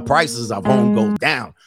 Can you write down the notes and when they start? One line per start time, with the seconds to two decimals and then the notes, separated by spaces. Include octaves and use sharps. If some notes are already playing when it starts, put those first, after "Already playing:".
Already playing: A#3
0.65 G#3